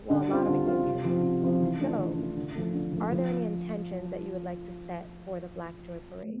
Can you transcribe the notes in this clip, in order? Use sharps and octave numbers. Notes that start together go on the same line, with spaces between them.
D3
G3 C4 F4
D3
G3 C4 F4
C3
F3 C4 F4
C3
F3 C4 F4
E3
A3 D4 F4
E3
A3 D4 F4
D3
F3 A3
D3
F3 A3
F3